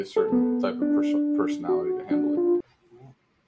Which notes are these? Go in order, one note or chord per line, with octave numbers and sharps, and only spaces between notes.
A4
B3
D4
F#4
D4
F4